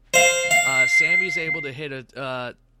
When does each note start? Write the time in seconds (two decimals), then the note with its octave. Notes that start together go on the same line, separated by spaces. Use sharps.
0.14 C5 F5 C7
0.51 F5